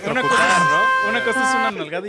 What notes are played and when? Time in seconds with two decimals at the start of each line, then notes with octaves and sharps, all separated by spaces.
0.21 C5
1.32 C4